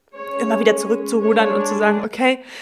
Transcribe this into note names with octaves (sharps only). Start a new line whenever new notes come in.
G#3 C#4 C#5
G#3 D4 C#5